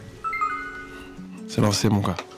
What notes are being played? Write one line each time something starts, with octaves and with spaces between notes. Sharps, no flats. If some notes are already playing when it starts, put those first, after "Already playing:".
E6
C7
D#6
F#6